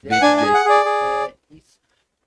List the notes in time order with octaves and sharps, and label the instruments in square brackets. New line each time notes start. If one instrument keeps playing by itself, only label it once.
[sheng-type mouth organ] F#5
D4 G#5
G#5
G#4
F#5
G#4 D5
G#4